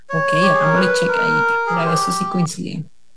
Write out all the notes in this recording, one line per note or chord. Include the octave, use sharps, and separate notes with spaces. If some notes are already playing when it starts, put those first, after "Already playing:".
C#5
G4
G#4
A#4
B4
A#4
G#4
G4